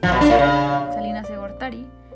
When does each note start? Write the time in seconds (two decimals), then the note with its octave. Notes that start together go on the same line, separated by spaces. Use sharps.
0.03 F3
0.12 B2
0.21 D4
0.30 A2
0.39 C#3